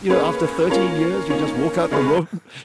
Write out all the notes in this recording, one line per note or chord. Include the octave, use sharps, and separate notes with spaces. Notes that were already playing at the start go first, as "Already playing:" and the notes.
A#3 C#4 G#4 B4
A#3 C#4 F4 A#4
D#3 A#3 C#4
C#3 G#3 C#4 G#4 B4